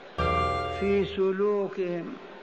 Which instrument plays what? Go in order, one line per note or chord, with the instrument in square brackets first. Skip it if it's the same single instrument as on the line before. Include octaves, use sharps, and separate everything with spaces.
[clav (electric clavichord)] B1 [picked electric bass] E2 [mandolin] G4 G5 F6 [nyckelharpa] F5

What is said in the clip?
في سلوكهم